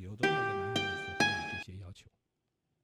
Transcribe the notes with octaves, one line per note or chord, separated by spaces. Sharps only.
G4
G5
G#5